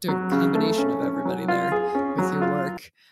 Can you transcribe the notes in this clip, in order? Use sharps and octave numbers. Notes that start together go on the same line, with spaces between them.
F#3
C#3
A3
C#4
C#4
F#3
F4
G#4
C#4
F#3
F4